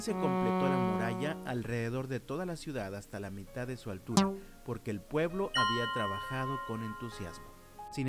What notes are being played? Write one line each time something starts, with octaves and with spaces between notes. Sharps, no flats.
F#3
G3
C6 F6 A#6 F#7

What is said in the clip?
se completó la muralla alrededor de toda la ciudad hasta la mitad de su altura, porque el pueblo había trabajado con entusiasmo. Sin